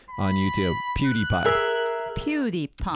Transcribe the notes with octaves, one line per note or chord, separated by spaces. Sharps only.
B5
F#6
G#4 A#4 E5